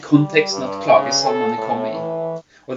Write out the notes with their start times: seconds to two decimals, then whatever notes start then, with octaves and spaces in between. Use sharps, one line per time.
0.13 G3
0.52 G2
0.90 C#3
1.25 A4
1.58 A2
1.93 E3